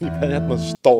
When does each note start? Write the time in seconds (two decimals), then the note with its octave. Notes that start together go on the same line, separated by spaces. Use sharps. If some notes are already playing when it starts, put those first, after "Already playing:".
0.03 E2
0.34 A3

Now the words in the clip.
непонятно, что